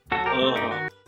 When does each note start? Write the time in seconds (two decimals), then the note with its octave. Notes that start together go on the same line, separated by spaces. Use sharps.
0.12 F#3 F#4 A4
0.26 G4 A#4
0.42 A3 C4
0.56 D#4 G4
0.71 D#3 F#4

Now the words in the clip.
Aham. Uhum.